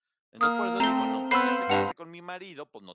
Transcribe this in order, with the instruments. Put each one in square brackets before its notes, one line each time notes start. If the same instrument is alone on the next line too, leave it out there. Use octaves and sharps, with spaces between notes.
[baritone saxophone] A#3 [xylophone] D#6 F6
[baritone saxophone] A3 [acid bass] C4 [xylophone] A#5 G7
[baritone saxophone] B3 [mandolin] B4 C5 F5 [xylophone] E6 C7
[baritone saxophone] G2 [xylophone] F#5 F7